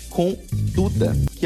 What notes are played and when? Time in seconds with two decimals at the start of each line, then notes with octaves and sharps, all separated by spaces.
0.52 G#1
0.74 E1
0.95 A2
1.12 C#2